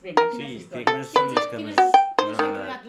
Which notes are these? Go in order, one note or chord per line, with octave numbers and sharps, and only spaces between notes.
A#4
A4
B4
D5
F#4
G5
C5
D#3